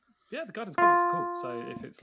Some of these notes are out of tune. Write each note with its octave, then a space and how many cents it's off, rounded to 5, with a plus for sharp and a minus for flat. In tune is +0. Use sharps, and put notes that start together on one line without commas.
F4 +0